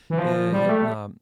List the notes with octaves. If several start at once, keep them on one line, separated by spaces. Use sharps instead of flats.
E3
F3
G3
A3